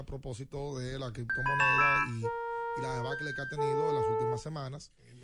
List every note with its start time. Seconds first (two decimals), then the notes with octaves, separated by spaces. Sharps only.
1.30 G6
1.46 B5 G#6 D#7
1.60 A5 C#6 G6 A6 E7 F7
1.78 E6 G#6 D7
2.24 A#4
3.11 G6
3.58 A4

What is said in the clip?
a propósito de la criptomoneda y, y la debacle que ha tenido en las últimas semanas.